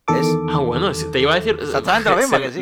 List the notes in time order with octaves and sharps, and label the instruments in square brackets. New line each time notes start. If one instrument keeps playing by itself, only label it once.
[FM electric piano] E2 D#3 A4 D6